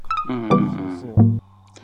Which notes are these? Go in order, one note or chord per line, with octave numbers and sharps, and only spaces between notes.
E6
D#6
C#3 E3 G3 B3 D6
A2 F#3 A#3